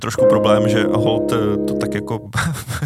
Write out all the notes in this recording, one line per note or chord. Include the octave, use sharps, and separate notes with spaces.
C#2 D#4 C5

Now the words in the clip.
trošku problém, že hold uh, to tak jako